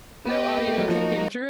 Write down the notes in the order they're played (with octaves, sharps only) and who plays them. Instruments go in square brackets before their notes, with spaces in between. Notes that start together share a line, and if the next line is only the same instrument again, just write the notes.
[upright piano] B3 [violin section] G4 B4 D#5 G5
[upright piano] A#3
A3
F#3
[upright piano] F3 [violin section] A#3 D#4 F#4 A#4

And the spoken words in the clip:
No audio came through.